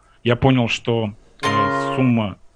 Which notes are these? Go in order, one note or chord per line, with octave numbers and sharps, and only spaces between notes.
C#3 F4 A#4 C6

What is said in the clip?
я понял, что э, сумма